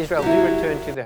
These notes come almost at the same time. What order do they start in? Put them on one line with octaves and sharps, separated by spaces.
G4 F#3 E4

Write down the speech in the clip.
Israel do return to their